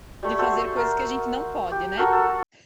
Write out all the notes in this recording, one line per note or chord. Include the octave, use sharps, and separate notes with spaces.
G3 A3 C#5
F#4 A4 C5 E5
A#4
G4
F#4 A4 A#4 F#5
A4